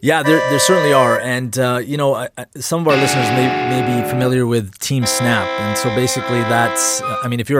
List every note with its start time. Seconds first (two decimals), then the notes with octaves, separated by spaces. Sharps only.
0.24 C5 D5 D#5 B5
2.90 D4 F#4 G#4
5.03 C4 E4
6.19 E4
7.03 D#6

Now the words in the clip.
Yeah, there there certainly are, and uh, you know, I, I- some of our listeners may may be familiar with Team Snap, and so basically, that's I mean, if you're